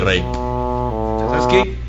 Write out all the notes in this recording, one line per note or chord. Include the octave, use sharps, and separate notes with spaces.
B2
A2
B2